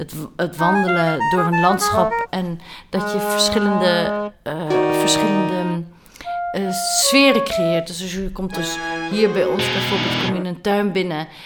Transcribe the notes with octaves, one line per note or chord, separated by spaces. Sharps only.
D#4
G#5
F5
F5
A#5
G#4
A5
F#4
G#4
A3
A#4
G#3
D#3 D#4 F#4 D5
F5
F5
C#5
E5
E3 G#5
F#4 G#4 C5
B2 G#3
D#3 E3 D4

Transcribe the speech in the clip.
het, wandelen door een landschap en dat je verschillende, verschillende sferen creëert. Dus als je komt dus hier bij ons bijvoorbeeld, kom je in een tuin binnen